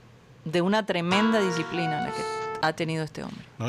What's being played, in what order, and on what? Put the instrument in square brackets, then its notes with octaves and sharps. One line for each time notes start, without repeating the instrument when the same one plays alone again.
[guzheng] A#3 E4 F#4
[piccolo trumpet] A#4
F#5
A4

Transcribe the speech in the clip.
de una tremenda disciplina la que ha tenido este hombre.